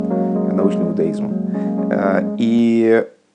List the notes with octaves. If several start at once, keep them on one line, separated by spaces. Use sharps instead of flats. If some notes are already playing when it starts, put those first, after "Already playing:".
Already playing: F#3 G#3 A#3 C#4
F#3 A#3
G#3
G#3
G#3
G#3
F#3 A#3
G#3 C#4
A#3
G#3 C#4
A#3
G#3
G#3